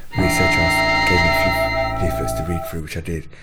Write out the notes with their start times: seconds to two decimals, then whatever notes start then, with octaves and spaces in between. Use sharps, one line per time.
0.17 A1 E3 D4 E5 G5 A#5 E6 C7